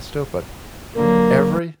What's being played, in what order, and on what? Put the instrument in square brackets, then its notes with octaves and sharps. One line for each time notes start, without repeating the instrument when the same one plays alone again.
[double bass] D3 F#3 [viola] A#3 [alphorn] A#4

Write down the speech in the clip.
stupid. Every